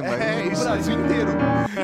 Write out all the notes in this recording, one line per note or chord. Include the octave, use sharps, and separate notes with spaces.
E3 D4
G3
C#3 D#4
E2
A#3 D4
C#4 D4
G3
A#2 C#4